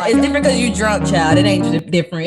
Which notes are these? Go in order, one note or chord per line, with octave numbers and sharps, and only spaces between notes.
D#2 C#4
D#3 F#3
D#2
D#3 F#3
A#2 D4
G3 A#3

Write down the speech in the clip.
like- it's different because you're drunk, child. It ain't just different.